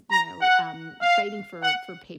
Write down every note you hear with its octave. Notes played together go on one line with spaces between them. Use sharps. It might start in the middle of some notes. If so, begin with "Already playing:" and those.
A#5
F#5
F5
F#5